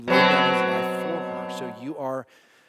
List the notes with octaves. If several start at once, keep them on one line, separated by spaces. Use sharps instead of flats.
B2 F#3 C4